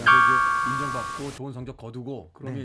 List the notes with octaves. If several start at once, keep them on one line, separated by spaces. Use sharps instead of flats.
C#6 D6 F6 G6 G#6